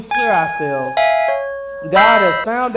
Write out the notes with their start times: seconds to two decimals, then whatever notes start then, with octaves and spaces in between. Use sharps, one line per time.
0.11 G#5 G#6
0.97 E5 F5 G#5
1.28 C#5
1.96 D#5 B5 E6 G6 B6 C7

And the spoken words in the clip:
clear ourselves? God has found